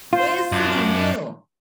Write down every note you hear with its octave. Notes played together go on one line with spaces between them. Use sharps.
F4 C5
F#2 D4